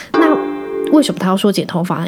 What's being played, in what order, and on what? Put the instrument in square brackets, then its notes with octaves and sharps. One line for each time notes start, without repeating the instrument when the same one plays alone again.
[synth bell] D4 F4 G4 A4